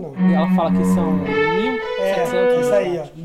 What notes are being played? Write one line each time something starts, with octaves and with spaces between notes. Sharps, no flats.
F#3
F#2
A4
B4
B3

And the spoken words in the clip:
não? Ela fala que são 1.700 É, essa aí, ó, resgates.